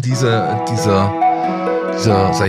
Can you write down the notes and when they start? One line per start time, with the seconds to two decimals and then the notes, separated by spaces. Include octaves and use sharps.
0.11 F#3 E4
0.32 F#5
0.44 E3
0.56 E4
0.77 E3 B4
1.00 E4
1.21 F#5
1.44 F#3 E4
1.66 B4
1.88 E4
2.10 E3 F#5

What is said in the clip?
dieser, dieser, dieser, sag